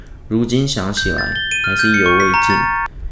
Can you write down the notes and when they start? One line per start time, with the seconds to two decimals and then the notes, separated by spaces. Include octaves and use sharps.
0.97 G6
1.18 A6
1.36 G7
1.51 D#7
1.64 F6
1.79 G6
1.94 C#7
2.06 C#6
2.20 B6
2.34 A#5
2.50 A6